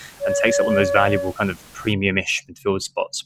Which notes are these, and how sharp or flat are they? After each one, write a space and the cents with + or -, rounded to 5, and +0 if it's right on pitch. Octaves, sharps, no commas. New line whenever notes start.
C#5 +40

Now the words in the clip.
and takes up one of those valuable kind of premium ish midfield spots.